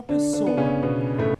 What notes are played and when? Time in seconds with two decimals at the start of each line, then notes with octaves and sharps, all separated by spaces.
0.09 D3 D4
0.33 D3 D4
0.46 B3
0.57 C#3 C#4
0.83 B2 B3
1.19 A2 A3